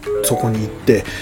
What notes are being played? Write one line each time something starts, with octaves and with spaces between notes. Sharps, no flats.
G#4
C5
D5
F#5
A4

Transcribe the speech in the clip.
そこに行って